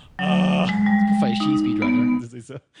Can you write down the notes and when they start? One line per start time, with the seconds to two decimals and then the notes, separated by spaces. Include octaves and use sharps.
0.19 F#3
0.69 G#3
0.86 G3
1.40 D#4
1.82 B3